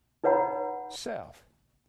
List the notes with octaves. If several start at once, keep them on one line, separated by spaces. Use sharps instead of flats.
D#4 B4 C#5 F#5 A#5 B5